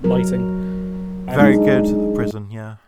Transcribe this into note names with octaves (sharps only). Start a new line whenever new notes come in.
F#3 A#4
G#3 D4 D#4